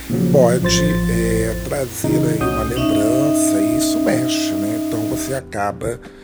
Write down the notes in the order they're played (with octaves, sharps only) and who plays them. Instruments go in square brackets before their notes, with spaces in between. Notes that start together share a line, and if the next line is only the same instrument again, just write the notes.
[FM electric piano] A#2 C#3 F3 F#3
A1 F3 C5 A6
C#3 E3 D#4
C2 C#4 F#4 D#6 G6
[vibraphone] C#4 D#4 D#5 E5 D#6